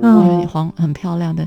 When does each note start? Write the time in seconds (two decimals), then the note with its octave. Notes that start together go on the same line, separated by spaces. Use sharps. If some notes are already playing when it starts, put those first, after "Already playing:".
Already playing: A#2
0.13 F3